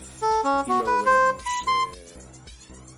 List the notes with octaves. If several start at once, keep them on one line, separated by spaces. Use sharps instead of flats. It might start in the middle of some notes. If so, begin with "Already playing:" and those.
A4
C#4
F#4
B4
C5
B5
C6